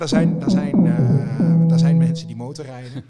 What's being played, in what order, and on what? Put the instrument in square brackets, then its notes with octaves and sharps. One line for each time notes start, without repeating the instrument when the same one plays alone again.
[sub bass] F#3
E3
F#3
F#3
E3
B2
C#3
E3